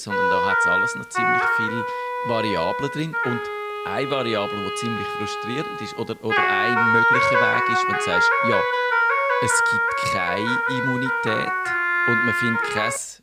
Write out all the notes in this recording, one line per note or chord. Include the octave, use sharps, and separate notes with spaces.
B4
A#4
F#4
A#4
B4
A#4
G#4
G#4
F#4
A#4
C#5
B4
F#4
F#4
G#4
A#4
C#5
B4
B4
A#4
C#5
B4
A#4
C#5
C#5
B4
A#4
A#4
B4
B4
A#4
F#4
F#4
F4
A#4
G#4
C#5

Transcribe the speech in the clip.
sondern da hat es alles noch ziemlich viel Variablen drin und eine Variable, die ziemlich frustrierend ist oder, oder ein möglicher Weg ist, wenn du sagst, ja, es gibt keine Immunität und man findet kein